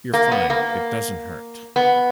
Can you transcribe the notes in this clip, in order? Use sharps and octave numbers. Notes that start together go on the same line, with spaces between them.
A#3
B3
A#3
B3